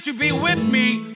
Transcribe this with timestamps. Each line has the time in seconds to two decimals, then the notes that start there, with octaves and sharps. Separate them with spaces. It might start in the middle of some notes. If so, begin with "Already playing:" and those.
0.21 D#3
0.30 E3
0.39 G#3
0.48 E3
0.57 A3